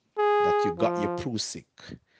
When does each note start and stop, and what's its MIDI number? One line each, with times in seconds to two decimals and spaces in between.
0.18 0.70 68
0.78 1.22 53